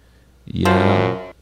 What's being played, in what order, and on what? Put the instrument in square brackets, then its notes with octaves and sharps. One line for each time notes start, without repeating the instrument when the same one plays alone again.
[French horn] F#2 [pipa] F3